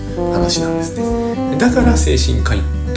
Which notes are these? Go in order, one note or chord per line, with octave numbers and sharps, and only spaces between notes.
F3
E3
A#3
C4
D#3